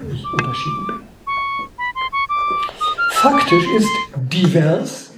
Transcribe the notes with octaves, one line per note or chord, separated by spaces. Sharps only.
D6
C#6
B5
C6
C#6
D6
D#6
F6
E6
D6
C#6
C6
C6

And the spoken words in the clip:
ich unterschieden bin. Faktisch ist divers